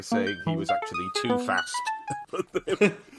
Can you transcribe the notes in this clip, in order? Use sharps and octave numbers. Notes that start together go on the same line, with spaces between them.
A#3
G6
E3
F5
A4
D#6
G#4
B3
F#6
B5
A5
G#5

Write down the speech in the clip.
saying he was actually too fast? but, there,